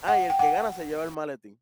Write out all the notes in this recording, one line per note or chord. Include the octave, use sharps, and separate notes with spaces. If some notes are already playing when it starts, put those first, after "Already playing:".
F#5
G5
F#5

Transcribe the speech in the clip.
Ah, y el que gana se lleva el maletín.